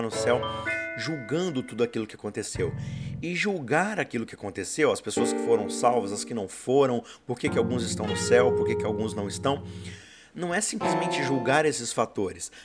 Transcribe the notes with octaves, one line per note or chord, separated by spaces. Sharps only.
F1 A2 A4 C#5 E5
B5 D6 G7
E4 F#6 A6 B6 C7 D#7
F1 A2 D3
A#3 D4 G4 A4
F#2 A2 F3
G#4 A#4
E3 F#3 C4 F4 A5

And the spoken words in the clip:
no céu, julgando tudo aquilo que aconteceu. E julgar aquilo que aconteceu, as pessoas que foram salvas, as que não foram, por que, que alguns estão no céu, por que, que alguns não estão, não é simplesmente julgar esses fatores.